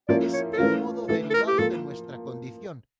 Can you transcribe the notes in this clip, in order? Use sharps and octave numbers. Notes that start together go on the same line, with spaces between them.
F3 A#3 C#4 E4 D5
C#5
A4
E3 A3 C#4 F4 A#4
E3 A3 E4 A4
A4
A#4
G4
F3 A#3 A4